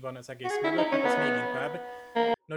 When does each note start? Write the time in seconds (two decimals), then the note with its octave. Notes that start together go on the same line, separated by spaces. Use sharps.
0.44 F#4
0.50 G#4
0.64 E4
0.78 D#4
0.92 C#4
1.05 B3
2.16 A#3